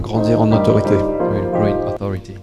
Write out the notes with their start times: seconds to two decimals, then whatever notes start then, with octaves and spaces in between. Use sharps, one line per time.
0.16 D#3 C4 D#4
0.51 G2 G3 D#4 G4 A#4
0.85 G3 D#4 C5
1.20 F3 A#3 F4 C5
1.53 F3 D#4 G4